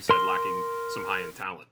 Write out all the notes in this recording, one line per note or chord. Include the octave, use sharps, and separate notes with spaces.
A#4 C6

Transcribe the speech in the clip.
said, lacking some high end talent.